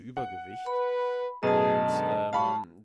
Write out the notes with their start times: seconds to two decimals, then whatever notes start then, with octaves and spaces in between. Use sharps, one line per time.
0.17 F#5
0.66 B4 B5
1.43 F#2 B2 G#4 D#5 A5
1.87 D3 G#3
2.33 C3 F#3 G3 F5 A5 B5 C#6